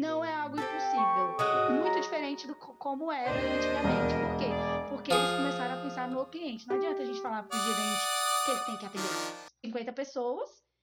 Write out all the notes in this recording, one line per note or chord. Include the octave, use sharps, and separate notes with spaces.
C4 G4 A4
C#6
F#3 G#3 F#4 D#6
A#5
D#2 D4 C5 D#5
E1 A#4
G#4 D5
F3 G#4
G4
D5 F#5 D#6
D#3 F3 D4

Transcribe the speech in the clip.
não é algo impossível, tá. muito diferente do como era antigamente. Por quê? Porque eles começaram a pensar no cliente. Não adianta a gente falar para o gerente que ele tem que atender 50 pessoas,